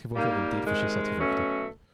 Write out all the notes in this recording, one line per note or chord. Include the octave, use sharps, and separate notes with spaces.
A#2 G3 A#3 D#4
C3 D#3 G#3
B2 F#3 A3 C#4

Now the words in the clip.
gevochten, dat hij tegen fascist had gevochten.